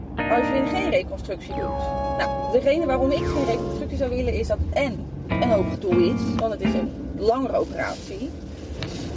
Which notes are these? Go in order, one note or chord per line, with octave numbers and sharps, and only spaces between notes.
A#3 D4 D#4
C2 C#5 G#5
F4 D5
D#2 C#3 A4
F#2 A#2 A#3 C4 D#4 E4
F#2 A2 A#3
A3 A#3 C4 G4 G#4